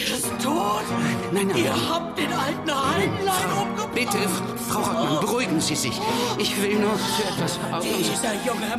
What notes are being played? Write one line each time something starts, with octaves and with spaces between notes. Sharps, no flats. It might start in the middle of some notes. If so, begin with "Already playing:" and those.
B2 G3 A#3 D#6
D#6
A#2 F#3 A#3 D6
G#2 E3 G#3 B3
G2 D#3 G#3 B3 C#6
F#2 D#3 F#3 D6
A#2 G3 A#3 C#6
B2 F#3 A#3 D6
B2 F#3 A#3 D6
B2 F#3 A3
C#6
B2 G#3 B3
B2 G3 B3 B5
A5
C3 F3 A3
C3 F3 A#3 G5
G#5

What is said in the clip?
Er ist tot? Nein, nein, Ihr nein. habt den alten Heinlein umgebracht. Bitte, Frau Rottmann, beruhigen Sie sich. Ich will nur für etwas Ordnung. Dieser junge